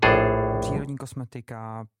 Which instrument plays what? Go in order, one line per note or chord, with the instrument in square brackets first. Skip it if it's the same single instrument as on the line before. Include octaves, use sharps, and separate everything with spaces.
[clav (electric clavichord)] A#1 A2 D4 G#4 A4